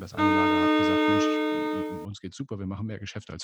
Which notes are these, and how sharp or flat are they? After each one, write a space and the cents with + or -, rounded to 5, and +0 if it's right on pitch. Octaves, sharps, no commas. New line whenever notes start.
D#4 -20 A4 +0